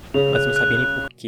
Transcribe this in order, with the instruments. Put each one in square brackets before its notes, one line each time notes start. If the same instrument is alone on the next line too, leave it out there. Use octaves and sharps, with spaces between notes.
[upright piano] C#3 [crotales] F7
[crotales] F#6
F#6
F#6